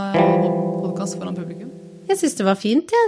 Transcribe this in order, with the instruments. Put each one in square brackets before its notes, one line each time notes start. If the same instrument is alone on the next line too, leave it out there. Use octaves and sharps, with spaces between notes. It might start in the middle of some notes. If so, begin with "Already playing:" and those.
[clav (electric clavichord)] E3 F3 G3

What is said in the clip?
holde podkast foran publikum? Jeg syns det var fint, ja.